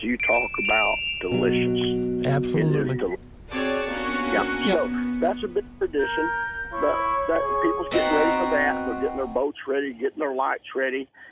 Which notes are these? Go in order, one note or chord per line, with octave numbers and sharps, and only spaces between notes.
D7
E7
F7
B2 F#3
C4 F#4 G#4 C#5 D5 A5
A#3 B3 C#4 D4 F#4
B3
A#4 G6
E4 C#5 C#6
G#4
B3 C4 D#4 F#4